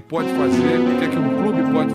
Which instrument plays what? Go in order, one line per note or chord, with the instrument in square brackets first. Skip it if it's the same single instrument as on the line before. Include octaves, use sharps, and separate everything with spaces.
[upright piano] F#3 [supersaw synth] C4
[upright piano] F#2
[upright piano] F3 [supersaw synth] B3
[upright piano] F#2
[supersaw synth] C4 [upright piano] C#4
[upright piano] D#3
A3
D3
[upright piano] A3 [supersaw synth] C4
[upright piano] A2